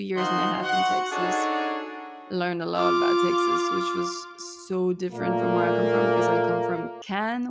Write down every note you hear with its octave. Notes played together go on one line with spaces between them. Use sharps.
D#3 F3 D#4 F#4 F#5 C6
F#4 F#5
D4 D#4 F#4 G#4 A4 C#5
F4 D6
A#2 A3 A#3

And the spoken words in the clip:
years and a half in Texas learned a lot about Texas, which was so different from where I come from because I come from Cannes,